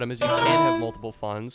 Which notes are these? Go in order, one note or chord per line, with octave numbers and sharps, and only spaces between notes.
D4
E4
A#4
E4